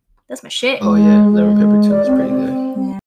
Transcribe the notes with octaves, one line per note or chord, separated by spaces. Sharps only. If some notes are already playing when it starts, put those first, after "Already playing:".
G#3
G#3
D5
C4